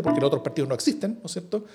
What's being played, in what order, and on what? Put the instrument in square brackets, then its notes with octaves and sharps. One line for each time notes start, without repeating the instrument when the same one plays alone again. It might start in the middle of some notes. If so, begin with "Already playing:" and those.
[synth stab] B2 D4 [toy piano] E4 E5 B5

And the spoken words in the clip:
porque los otros partidos no existen, ¿no es cierto?